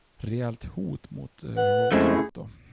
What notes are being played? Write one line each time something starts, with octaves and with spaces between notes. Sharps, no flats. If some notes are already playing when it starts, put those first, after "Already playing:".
B4 F#5
F2 A2 C#3 G#3 A3 C4 G#4 E5